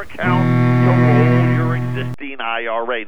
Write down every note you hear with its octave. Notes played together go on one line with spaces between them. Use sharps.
B2 E3